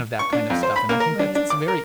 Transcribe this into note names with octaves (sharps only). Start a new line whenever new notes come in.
C#6
D4
F2
C5
B5
A#3
A#4
D4
D4
D6
A#4